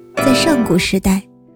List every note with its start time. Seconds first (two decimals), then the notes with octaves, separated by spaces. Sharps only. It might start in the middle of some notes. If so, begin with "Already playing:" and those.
0.17 G#1 A#2 G3 B3 D5 E5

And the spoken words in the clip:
在上古时代，